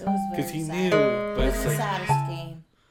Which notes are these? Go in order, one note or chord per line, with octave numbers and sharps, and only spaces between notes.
G3 G5
G#3 D5
F1 A#4 E5
D3
C#3 E4 G#5 A5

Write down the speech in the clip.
It was very because he sad. knew, but It was the like saddest game.